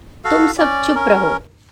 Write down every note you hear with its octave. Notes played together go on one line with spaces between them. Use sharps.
F#4 A4 F5
C#4 D5
C#4 A#4